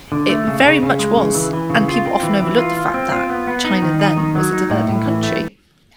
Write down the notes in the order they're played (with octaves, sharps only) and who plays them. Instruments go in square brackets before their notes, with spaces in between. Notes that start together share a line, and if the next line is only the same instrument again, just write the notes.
[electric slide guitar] D3
A3
C#3
C#3
C#3
G#3
C#3
E3
E3
C#3
F4
C4
E3
E3
F4
F4
C4
F4
B3
B3
D#4
D#3
D#4
D#3
F#3
D#4
A2
A2
E3
A3